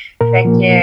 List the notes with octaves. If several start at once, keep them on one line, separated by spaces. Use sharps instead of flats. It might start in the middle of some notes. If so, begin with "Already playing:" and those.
A#2 A#4
F3 A#3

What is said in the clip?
Fait que,